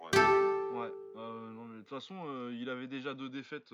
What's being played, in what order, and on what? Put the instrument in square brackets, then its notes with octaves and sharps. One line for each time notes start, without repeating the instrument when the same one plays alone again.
[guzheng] G4 A4